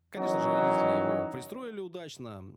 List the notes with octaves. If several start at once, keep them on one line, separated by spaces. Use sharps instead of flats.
D#3 E3 F#3 C#4 D#4 F#4